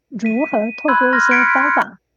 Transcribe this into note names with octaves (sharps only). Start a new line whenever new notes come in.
B6 D#7
B5 C6 E6 F#6 G#6
C6 F6 A#6
F6 G#6 B6 C#7 D7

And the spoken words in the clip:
如何透过一些方法，